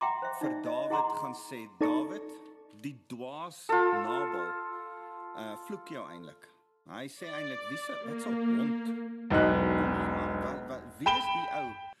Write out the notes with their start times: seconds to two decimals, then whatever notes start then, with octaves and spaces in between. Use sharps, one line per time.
0.01 E5 F#5 G5 A#5 C6 D6
0.22 C5 E5
0.41 D#4 D5 E5
0.66 D#5
0.90 E4 G#4 F#5 A#5 C6 D6
1.81 D#4 A4 D5 A5 A#5 C#6
3.69 F4 A4
7.22 D5
8.04 A#3
9.30 E1 B1 D#4 F#6
11.06 G5 B5 E7 G7